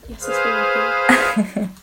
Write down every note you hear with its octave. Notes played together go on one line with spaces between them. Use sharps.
G#4 B4 C5 F5